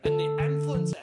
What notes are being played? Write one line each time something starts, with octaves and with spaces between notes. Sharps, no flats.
D3 A4
D3
F3